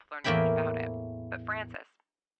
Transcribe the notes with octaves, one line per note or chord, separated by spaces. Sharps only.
E2 A2 A#3 E4 G5 B5